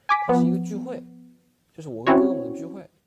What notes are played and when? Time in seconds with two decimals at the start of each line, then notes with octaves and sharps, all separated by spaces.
0.09 G#5 D6 B6
0.29 F3 B3
2.07 C4 C#4 E4 F#4 C#5